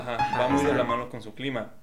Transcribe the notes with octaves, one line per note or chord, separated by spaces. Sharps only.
G#5
A5
F#2
A#1
C6